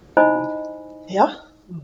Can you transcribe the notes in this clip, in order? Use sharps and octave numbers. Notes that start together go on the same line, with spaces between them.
D#4 E4 C5 D#5 G#5 B5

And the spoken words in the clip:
Ja.